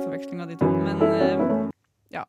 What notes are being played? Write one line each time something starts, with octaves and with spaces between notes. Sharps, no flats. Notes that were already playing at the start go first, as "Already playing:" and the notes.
Already playing: C#4 F#4
F#2 E3
E4 A4
C#4 F#4
B3 E4
A3 C#4